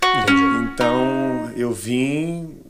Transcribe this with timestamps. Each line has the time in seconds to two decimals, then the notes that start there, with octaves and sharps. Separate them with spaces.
0.02 F#4
0.27 C#4
0.81 D#4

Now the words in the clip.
Entendi. Então eu vim,